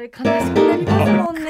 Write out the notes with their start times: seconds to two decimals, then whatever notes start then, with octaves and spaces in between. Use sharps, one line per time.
0.25 A#3 C#5 D5 E5
0.40 F2 F4
0.56 A#3 D4 D#4 G4 A4
0.73 F4
0.87 G2 A3 A#4 A5
1.05 G#3 A#3 C#5